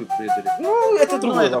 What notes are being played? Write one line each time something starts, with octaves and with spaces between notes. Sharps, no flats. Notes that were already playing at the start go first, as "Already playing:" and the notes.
G5
F#5
F#5
E5
C5
A4
F#4
G4
E4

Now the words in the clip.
и предали. Ну, это другой это